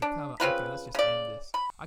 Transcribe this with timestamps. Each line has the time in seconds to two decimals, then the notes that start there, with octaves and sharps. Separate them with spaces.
0.02 D4
0.40 C#3 C4 F4 B4
0.95 C#3 D5
1.54 B5